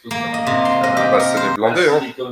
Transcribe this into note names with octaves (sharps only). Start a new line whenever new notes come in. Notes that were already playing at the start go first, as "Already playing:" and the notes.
A#3
D#5
C3
C6
D#5
G4
A#4
C5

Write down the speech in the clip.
un peu plus la. Bah, c'est les blindés, hein.